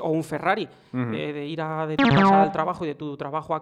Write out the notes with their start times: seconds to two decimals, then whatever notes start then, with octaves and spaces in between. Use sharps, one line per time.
1.99 C#4
2.05 A#3
2.11 C#3
2.17 G3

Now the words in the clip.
o un Ferrari, de ir de tu casa al trabajo y de tu trabajo a